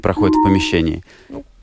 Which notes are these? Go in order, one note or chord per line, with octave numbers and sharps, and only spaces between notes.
D#4
F#4
E4